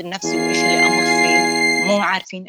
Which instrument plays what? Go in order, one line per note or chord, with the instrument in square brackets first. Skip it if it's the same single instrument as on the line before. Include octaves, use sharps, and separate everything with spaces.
[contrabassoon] E2 [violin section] F4 G#5 [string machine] C7